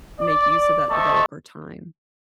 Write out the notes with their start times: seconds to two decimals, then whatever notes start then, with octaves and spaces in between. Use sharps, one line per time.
0.20 D5
0.90 A3 C4 D#5 A5 C#6